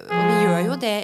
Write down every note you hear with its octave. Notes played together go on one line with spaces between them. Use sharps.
F3 G#4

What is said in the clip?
og vi gjør jo det